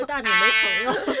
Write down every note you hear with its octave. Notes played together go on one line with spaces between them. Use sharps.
A3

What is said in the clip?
大米没朋友，